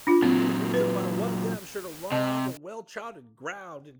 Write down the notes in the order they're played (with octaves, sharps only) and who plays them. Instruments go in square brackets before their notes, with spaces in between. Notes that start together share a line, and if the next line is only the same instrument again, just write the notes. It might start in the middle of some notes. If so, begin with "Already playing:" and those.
[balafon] D4 F4
[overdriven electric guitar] A#2 F#3 [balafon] C4
[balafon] B4
[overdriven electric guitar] C3 [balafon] D#5 A5